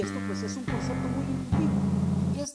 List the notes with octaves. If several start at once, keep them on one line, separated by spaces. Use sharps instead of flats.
G2
F#1 C3
F2 C#3 G3 G#3